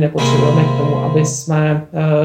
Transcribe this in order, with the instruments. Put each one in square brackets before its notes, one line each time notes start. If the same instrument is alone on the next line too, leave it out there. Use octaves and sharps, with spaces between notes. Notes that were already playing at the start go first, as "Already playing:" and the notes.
[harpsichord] C3 G3 G#3 A#3